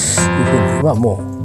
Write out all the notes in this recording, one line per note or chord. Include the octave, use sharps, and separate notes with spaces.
F2
C3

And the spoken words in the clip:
いうふうにまあも